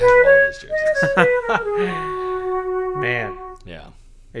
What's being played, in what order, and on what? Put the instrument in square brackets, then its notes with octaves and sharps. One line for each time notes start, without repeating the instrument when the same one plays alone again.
[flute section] B4
C#5
D#5
C#5
B4
A#4
G#4
F#4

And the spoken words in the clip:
have all of his jerseys. Man, Yeah. are